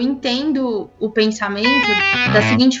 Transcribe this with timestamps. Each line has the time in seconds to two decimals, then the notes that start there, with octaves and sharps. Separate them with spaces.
1.65 B4
1.84 G#4
2.00 G4
2.14 B3
2.26 C2
2.41 A2